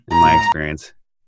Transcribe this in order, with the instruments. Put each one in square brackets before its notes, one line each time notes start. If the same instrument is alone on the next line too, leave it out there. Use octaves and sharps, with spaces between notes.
[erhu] A#5